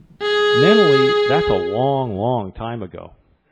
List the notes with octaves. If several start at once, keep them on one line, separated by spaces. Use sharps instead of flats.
G#4